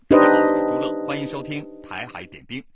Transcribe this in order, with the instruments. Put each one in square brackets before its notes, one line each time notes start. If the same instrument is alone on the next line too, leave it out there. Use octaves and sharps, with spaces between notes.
[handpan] D4 D#4 G4 B4 C5 D#5